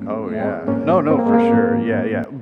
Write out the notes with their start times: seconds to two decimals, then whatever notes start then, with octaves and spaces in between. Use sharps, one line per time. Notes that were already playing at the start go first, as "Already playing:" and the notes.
Already playing: G#2 F3 A#3 C#4
0.11 G#3 C4
0.40 G#3 C4
0.68 G#2 F3 A#3 C#4
1.11 C4
1.19 A#3
1.26 G#3
1.34 A#3
1.54 G#2 F3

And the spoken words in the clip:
Oh more yeah. good. No, no, for sure. Yeah, yeah.